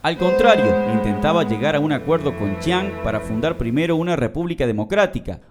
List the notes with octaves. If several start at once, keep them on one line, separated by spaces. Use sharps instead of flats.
A2 G#3 B3 C5
F2 E3 A3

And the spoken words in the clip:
Al contrario, intentaba llegar a un acuerdo con Chiang para fundar primero una república democrática,